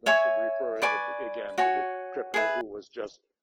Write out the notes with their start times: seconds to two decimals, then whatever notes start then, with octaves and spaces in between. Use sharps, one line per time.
0.06 C#5 E5 G#5 C#6
0.82 B4 D5 G#5 C#6
1.58 F#4 C#5 G#5
2.34 G#4 B4 E5